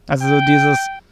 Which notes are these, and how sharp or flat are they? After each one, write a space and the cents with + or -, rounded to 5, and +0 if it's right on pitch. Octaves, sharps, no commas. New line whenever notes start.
G5 -10